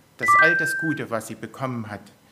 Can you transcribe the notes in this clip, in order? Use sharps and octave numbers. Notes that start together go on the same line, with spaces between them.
B6
D6
B6
G6